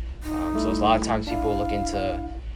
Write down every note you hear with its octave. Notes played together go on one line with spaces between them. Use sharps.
D#4
G3 A3 E4
D4 E4 F5